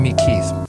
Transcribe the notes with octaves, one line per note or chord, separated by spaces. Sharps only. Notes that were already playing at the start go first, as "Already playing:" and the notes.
Already playing: G#1 F#2
E5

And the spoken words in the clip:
meet Keith?"